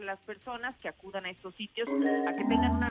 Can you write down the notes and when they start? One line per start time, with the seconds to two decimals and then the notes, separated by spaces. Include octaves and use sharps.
1.87 C#4 D4 G#4 C#5
2.02 A#4 D#5 F#5 A#6
2.38 G#3 B3 C#4
2.49 E2 A#3 A5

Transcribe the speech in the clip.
las personas que acudan a estos sitios a que tengan una